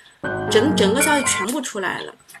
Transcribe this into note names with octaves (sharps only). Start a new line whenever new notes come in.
G#1 F#6 G6
G#2
F#2 A#3
A4
F6 F#6 C#7 D7
C6 B6